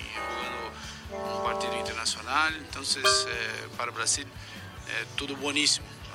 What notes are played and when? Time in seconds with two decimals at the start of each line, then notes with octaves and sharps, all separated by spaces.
0.15 E3 G3 D#4 C#5 A5
1.12 G3 A3
3.04 G4 D#5 D6 F6 G6 D#7